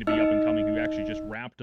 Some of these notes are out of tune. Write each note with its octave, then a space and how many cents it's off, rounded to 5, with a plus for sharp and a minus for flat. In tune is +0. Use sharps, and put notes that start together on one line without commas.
D#4 +10 D#5 +0 E6 +15